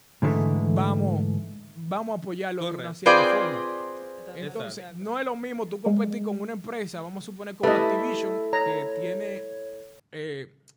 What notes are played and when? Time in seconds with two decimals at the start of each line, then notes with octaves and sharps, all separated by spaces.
0.22 G#2 D3 E3 F3 G#3 A3
3.06 C4 F4 G#4 B4 C5 D5
5.86 G#3
7.63 A3 E4 G4 B4 D#5
8.53 C#5 A#5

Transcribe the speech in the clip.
vamos, vamos a apoyarlo de una cierta forma. Entonces, exacto. no es lo mismo tú competir con una empresa, vamos a suponer como Activision, que tiene eh,